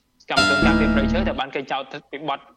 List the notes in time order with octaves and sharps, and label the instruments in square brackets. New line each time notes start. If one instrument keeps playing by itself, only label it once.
[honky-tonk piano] G2 [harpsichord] E5 F5
[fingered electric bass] D1 A3 A#3 [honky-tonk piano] E3 D#4 E4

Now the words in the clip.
កម្មជនការពារប្រៃឈើតែបានគេចោទពីបទ